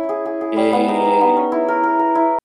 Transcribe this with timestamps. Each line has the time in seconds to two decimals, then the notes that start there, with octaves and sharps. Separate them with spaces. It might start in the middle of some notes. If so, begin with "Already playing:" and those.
Already playing: C#4 E4
0.09 G#4
0.25 G#4
0.41 G#4
0.56 G3
0.72 B3
0.88 D#4
1.05 D#4
1.21 B3
1.37 C#4
1.52 E4
1.68 A#4
1.84 A#4
1.99 A#4
2.15 E4